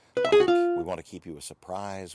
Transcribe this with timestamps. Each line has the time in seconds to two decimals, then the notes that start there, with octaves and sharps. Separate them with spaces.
0.17 B4
0.25 E5
0.32 G#4
0.40 F#4
0.48 F4